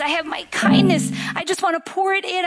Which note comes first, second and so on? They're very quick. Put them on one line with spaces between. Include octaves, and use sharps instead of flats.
A3 G3 C4 D3 B3